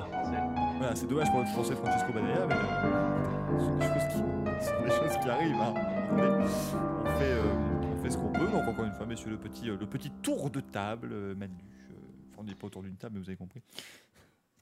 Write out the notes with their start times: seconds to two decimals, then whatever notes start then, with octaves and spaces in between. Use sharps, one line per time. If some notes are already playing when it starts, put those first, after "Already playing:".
Already playing: F#1
0.12 F#5
0.23 E2 C#3
0.35 F#5
0.56 E2 G#5
0.89 C3 F3 A#3
1.21 G#2 G5
1.53 F3 A#3 C#4 F4
1.86 F#2 F#5
2.19 C#3 F#3 A#3
2.50 G1 F5
2.83 G2 D3 G3 B3
3.16 G1
3.48 F2 D3 F3
3.81 F#1 E5
4.13 F2 C#3 F3 G#3
4.46 A#2 D#5
4.67 D5
4.78 F3 A#3 C#4
4.89 D5
5.10 C#3 G5
5.32 G#5
5.43 F3 A3
5.54 G#5
5.75 G2 E5
5.96 D#5
6.07 D#3 G3 A#3
6.18 D5
6.40 G1 D#5
6.72 G2 E3 G3
7.05 D#2 D5
7.37 D3 F3 A3
7.70 F2
8.02 C#3 F#3 B3 E4
8.34 C2 F5